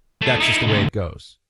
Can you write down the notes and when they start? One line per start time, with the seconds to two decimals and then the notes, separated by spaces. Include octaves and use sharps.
0.21 A3 D4
0.40 D#4 E4
0.67 D2 C3